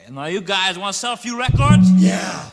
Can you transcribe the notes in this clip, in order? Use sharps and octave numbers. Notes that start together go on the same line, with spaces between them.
C3
A#2
B2
A#2
F#3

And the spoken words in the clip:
Now you guys want to sell a few records? Yeah.